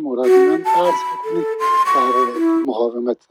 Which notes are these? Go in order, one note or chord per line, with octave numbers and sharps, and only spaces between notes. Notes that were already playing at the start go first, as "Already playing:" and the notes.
F#4
A5
B5
A4
C6
C#6
E4